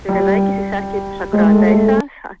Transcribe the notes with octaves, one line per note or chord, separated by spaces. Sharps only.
G3
G#3
A3
A3